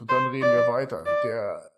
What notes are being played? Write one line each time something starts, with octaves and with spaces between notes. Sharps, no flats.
C5
D5
D5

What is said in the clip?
und dann reden wir weiter. Der